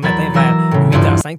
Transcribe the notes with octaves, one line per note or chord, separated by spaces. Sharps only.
E2 F#3 A#4 B5 G#6 A6
E3 F#3 A#4 E6 A#6
A2 C#3
E2 G2 E4 F4 C5 G#6